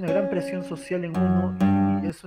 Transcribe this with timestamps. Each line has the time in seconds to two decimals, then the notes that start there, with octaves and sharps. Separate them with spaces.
0.08 C#4
1.14 F#2
1.60 G2